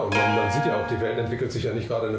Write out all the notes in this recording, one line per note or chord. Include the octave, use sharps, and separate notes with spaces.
A#3 G#5